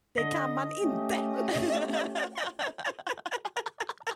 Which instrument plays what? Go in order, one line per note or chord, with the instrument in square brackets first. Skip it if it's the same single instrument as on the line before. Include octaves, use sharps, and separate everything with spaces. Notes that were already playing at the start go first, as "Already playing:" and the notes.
[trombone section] D3 [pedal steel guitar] D#5
[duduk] A3 [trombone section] C#4 G4